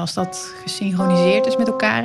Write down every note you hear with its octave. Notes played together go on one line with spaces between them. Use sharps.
F#4
C4